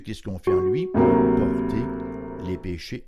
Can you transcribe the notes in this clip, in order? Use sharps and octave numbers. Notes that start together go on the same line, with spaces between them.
F#4
D2 C3 F#3 A#3